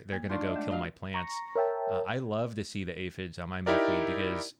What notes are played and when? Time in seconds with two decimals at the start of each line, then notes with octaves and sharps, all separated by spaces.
0.12 A#3
0.30 G#3 D4 D#4 F4
0.43 D#5 E5
0.56 G#3 A3
0.71 F4 F#4 D#5 F5
1.14 A#5 C#6 A#6
1.56 A#4 C#5 E5 G5 A5
3.66 D#4 E4 G4 A#4 D5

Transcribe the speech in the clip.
they're going to go kill my plants. Uh, I love to see the aphids on my milkweed because